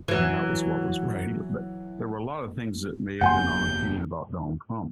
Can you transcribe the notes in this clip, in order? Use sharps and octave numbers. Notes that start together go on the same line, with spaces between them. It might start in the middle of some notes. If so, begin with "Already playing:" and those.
E3 F#3
F#1 E2 A#3 F#5 G#5 C6 G6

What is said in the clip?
And that was what was repeated. Right. But there were a lot of things that may have been unappealing about Donald Trump.